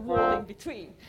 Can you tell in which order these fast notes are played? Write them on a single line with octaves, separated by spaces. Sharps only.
F3 C4 D3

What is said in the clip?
wall in between.